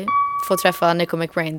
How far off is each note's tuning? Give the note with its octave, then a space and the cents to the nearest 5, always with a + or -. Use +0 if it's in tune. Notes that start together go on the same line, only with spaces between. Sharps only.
C#6 +45